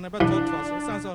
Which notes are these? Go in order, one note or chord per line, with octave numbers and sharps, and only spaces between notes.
E3 D4